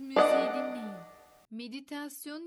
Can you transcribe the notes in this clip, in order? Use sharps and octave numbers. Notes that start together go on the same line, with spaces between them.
D4 D5 D#5 F#5